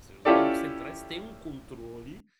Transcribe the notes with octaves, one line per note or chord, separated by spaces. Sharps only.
C#4 E4 F4 G4 A4 D5